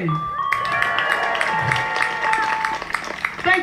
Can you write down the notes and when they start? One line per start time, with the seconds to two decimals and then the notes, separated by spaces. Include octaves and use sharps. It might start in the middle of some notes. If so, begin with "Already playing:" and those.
0.08 D6
0.38 C#6
0.73 D7
1.48 A5
2.25 A5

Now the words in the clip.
doing? Thank